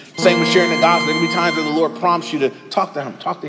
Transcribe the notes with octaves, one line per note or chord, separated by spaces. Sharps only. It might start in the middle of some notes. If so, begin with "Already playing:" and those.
E3 A#3 C6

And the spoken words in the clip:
Same with sharing the gospel. There can be times where the Lord prompts you to talk to him, talk to